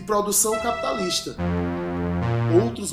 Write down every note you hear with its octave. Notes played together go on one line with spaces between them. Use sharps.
E5
F2
A#2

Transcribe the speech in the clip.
produção capitalista outros